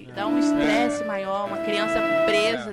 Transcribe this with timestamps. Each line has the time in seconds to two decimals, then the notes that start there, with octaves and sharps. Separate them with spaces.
0.19 D4 E4
0.76 D5
1.51 E4 E5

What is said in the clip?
É. Dá um estresse É, maior, é. uma criança presa É.